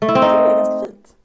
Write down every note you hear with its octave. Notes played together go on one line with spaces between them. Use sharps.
A3
E4
C4
D#4